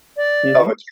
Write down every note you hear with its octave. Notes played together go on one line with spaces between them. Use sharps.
D5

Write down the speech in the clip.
mm-hmm. of a